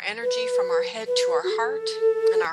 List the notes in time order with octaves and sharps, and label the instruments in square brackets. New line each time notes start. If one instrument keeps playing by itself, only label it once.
[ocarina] B4
B4
F#4
A4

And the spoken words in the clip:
energy from our head to our heart and our